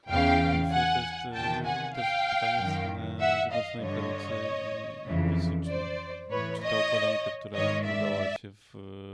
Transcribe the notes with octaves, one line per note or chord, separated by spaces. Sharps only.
E2 C#3 E3 F5 G5
F#5 G#5
E2 C3 D#3 G5 A5
F#5 G#5
F5 G5
F#2 D#3
E5 F#5
D#5 F5
G2 D3 C#5 D#5
F2 C#3 E3
C5 D5
A2 E3 B4 C#5
C#5 D#5
G#2 D#3 C#5 D#5
D5 E5